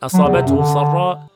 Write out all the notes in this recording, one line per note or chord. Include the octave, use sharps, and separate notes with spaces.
F#3
E2
C3
F#2
D3